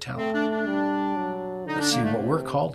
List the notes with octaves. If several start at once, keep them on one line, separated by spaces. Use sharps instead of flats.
A3 C4
D4
D4
G3
F#3
D3 D#4
D4
A#3
A3
C3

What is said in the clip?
talent. But see, what we're called